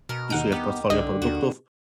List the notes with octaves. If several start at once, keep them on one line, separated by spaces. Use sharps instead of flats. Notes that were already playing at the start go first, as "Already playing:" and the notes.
B2 A#4
D#2 D#4 F#5 D7
B3 G4
C2 D3 D#5
D#2 F#4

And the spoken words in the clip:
wpisuje w portfolio produktów.